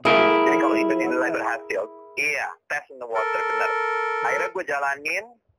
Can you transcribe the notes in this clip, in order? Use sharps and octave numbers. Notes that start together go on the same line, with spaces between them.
E4 G#4 A#4 E5
A4 A#4